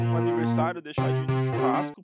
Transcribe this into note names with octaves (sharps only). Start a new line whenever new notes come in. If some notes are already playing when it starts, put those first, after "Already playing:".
Already playing: A#2
C3
C3
A#2
C3
D3